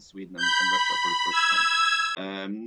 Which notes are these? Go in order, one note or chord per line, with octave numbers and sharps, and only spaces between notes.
B5 G6
B5
E6 G#6